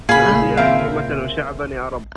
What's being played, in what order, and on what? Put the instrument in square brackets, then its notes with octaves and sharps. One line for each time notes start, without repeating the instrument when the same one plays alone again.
[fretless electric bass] A#2 C#3 [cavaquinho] G#4 B5 [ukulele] F5
[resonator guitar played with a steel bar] C4 A#4 E5 [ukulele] F5